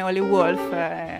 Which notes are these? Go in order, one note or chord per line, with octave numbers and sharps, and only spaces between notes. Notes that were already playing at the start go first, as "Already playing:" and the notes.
C#4 A#4
A4
G4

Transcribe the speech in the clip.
Holly Wolf. Eh.